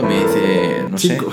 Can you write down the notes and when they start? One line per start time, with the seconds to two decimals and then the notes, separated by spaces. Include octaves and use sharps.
0.03 E3 A3 C4 E4 B4
0.17 A#4
0.24 A4
0.30 A#4
0.44 B4
0.58 B4